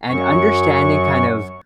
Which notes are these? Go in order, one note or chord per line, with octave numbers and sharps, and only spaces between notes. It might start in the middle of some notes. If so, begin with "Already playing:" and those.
F#2 C#6